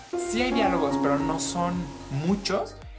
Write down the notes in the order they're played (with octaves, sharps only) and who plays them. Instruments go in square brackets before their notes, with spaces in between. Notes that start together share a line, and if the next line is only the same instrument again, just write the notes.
[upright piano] F4 F5
C#4 G#5
C#3 A#5
A#5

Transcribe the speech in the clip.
sí hay diálogos, pero no son muchos,